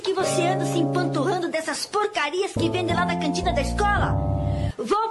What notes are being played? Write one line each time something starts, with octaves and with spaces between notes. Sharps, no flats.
C#3 G3 C#5 D#5
A2
F2
A#1
G#1 C#2 G2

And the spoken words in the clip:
que você anda se empanturrando dessas porcarias que vendem lá na cantina da escola? Vou